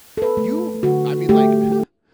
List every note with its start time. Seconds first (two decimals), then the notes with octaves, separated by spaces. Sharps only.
0.17 A4
0.22 B4
0.37 A3
0.83 D3 F#4
1.29 A3 G4